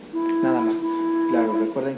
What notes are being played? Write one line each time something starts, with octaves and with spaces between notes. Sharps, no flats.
E4
E4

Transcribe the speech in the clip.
pues, nada más. Claro, recuerden